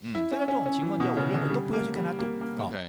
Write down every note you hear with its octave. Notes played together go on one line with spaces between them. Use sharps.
E4
C#4
C#4
C#4
E3
B2
C#3
D3
G3
A#3
G3
A#3
A#3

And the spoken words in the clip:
嗯，所以在这种情况下，我认为都不要去跟他赌。哦、